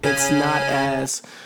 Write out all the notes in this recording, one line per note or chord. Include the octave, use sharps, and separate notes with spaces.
C#3 C#4 G#5